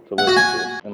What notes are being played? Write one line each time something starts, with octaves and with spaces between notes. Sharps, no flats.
F#5
F#4
G#5